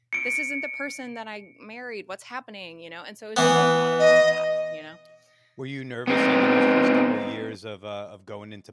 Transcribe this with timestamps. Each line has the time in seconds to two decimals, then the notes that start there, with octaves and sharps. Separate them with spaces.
0.13 C#7 D7
3.37 E3 B3
3.99 D#5
6.07 B3 C4 D#4